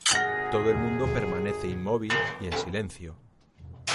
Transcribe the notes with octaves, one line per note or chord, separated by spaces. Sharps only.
G#1 C3 G#4 F#5 F6 A#6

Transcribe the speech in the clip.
Todo el mundo permanece inmóvil y en silencio.